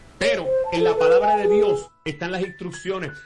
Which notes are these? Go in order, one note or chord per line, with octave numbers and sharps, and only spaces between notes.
C#5
C5
A5
A4
B4
G#5
G#4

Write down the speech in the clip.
Pero en la palabra de Dios están las instrucciones.